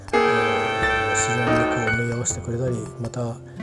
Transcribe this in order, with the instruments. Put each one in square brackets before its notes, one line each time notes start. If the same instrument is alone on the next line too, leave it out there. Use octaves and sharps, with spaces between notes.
[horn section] A2 A4 G5 [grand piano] A#3 G#4
[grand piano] A6
D1 D#4
F#6 C#7